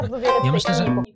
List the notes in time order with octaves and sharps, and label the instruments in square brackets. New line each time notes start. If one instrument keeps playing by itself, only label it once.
[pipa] C#4 G4 C5
A#3 D5
[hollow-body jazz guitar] B2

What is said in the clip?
Bardzo wiele ja myślę, że,